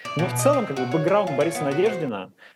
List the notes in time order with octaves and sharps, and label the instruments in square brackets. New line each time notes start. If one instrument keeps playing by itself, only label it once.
[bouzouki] D5
B2
D#5
C4
F#4
C#5
G#5
F4
C#5
B3
F#4
C5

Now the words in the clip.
Но в целом, как бы, бэкграунд Бориса Надеждина,